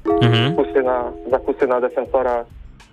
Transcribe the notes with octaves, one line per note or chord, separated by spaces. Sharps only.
E4 G#4 F5